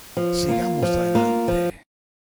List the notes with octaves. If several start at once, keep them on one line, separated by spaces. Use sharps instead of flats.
F3
A#3 F4
F3
A#3 F4
F3